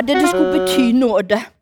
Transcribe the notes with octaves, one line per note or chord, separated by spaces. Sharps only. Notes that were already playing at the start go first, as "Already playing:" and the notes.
F#4
F4
F#3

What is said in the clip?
det det skulle bety nåde?